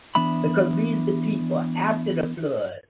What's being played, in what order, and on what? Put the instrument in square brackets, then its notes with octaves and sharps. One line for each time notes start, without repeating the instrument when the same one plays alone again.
[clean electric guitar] E3 B3 D4 E5 B5